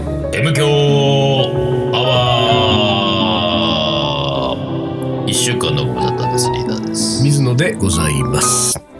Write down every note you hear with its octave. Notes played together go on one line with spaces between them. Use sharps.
E3 D#5
E3 C#5
E3 C#5
E3 D#5
E3 D#5
A2
A2
E3
B2 C#5
B2
B2
B2
B2 D#5
B2
E5
B2
F5
B2
A2
E3 G5
E3
A2 A5
A2 D#5
A2 D5
A2 D5
E3 D#5
C3 A5
E3
C3
C3
E3
C3
C3
E3
B2
B2
B2
B2
A5
B2 G#5
B2
A5
B2
A#5
B2
A2
E3
A2
A2
E3
E3
A2
A2
C#6
B2 C6
B2
D6
B2
D#6
B2